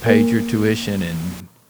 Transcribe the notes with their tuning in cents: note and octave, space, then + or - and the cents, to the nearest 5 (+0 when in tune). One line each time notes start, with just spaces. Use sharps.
A#3 +0 A#4 -10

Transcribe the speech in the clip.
paid your tuition and